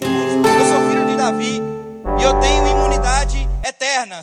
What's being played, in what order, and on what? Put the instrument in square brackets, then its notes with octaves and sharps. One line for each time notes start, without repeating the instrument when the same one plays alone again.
[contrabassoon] C3 [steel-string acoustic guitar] C4 G#4
[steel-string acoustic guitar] D2 G5 A5 [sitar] A4
[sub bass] F#1 [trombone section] G2 F#3 G3